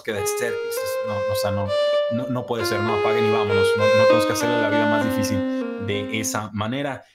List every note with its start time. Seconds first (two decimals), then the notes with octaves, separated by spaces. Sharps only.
0.16 G#4
0.47 A#4
0.77 C5
1.06 C5
1.68 D5
2.59 F4
2.89 G#4
3.49 A#4
3.80 C5
4.10 D#4
4.40 D4
4.71 D4
5.01 C4
5.31 C4
5.61 A#3
5.91 C4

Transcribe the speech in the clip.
que de cerca. Dices, no, no, o sea, no, no, no, puede ser, no apaguen y vámonos, no, no, tenemos que hacerle la vida más difícil de esa manera.